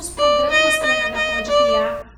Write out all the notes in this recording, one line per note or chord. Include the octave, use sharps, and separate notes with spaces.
D5
D#5
D#5
D#5
D5